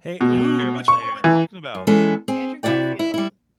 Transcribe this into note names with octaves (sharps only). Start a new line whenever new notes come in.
B2
C#6
E3
F#2
E3 G#3 B3 C#4 A4
C4 G#4
C3 E4 F#4 D5 G5
E4
G3 E4